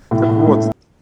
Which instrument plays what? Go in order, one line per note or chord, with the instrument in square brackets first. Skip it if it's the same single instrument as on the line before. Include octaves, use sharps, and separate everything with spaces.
[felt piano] A2
A2
A3